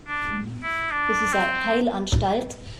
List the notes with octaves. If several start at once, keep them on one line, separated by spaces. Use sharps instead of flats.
D4
E4
D4
C4